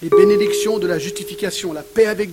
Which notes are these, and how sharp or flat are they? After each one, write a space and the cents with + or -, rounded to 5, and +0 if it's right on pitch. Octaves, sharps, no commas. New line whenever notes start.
F4 +0 G#4 -15